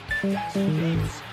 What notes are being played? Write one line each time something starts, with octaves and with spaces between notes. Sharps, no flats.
A6
G3
G#5
G3
D#3
E3
G#1